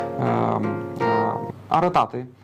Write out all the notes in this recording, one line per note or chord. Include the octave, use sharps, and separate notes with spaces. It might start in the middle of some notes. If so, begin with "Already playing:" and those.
Already playing: C#3 F3 A#3
C#3 F3 A#3 C#4
F3 A#3 F4
F3 A#3 F4 A#4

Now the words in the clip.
uh, uh, arătate,